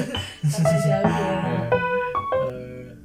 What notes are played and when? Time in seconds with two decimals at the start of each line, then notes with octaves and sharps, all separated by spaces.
0.15 F#7
0.65 E5
1.04 E2
1.72 B4
2.15 C#6
2.32 C5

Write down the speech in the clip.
Karena jauh ya. Eh. Eh,